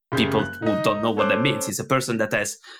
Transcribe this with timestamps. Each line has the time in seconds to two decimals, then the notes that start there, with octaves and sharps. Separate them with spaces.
0.12 F#1 C#3 G4 G6
0.39 F#6
0.62 D#4 D#5
1.17 C#4 A4 C5 D6 F#6